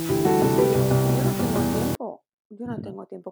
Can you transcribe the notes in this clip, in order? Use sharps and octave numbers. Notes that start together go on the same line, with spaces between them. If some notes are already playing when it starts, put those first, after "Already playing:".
Already playing: E3
D2 E4 G4
G3 F#4 A4
C3 F#4 A4
G3 G4 B4
C2
C2
B2
G3
E2
E2
B2